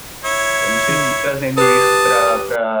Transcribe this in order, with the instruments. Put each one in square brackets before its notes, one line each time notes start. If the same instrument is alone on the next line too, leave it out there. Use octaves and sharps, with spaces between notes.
[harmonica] E4 C#5
[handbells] G4 B4 [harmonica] A5 D#6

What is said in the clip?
Eu não sei Sim. se trazendo isso para